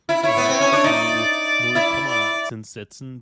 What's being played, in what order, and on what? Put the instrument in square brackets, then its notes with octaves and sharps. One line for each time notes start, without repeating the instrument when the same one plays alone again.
[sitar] E4
[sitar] E4 [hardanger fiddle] C#5
[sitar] B3
C4
[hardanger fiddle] C#5
[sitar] C#4
D4
[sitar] D#4 [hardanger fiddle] D5
[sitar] E4 [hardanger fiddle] D5
[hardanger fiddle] D5